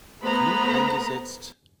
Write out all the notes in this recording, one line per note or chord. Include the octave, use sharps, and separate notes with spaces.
A3 B3 B4 C5 A#5 B5